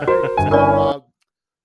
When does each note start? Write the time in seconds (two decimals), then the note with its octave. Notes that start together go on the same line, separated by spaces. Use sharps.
0.08 F#4 A#4 C5
0.37 G1 G#5
0.51 E3 C#4 A#4 D5